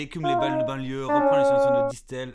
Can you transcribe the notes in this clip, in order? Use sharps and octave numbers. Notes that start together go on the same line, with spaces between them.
F4
D#4
D4
C#4